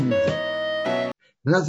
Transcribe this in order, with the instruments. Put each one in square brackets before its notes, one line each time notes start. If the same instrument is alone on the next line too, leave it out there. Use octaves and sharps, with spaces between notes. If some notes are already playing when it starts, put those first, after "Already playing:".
Already playing: [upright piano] G#2 E3 B3 E4
[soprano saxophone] C#5
D#5
[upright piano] B2 F#3 C#4 [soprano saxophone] E5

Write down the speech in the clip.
недели. Раз